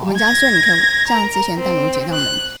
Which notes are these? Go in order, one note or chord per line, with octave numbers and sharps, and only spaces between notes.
G#6 A#6
A#4 A#5
C4
F#6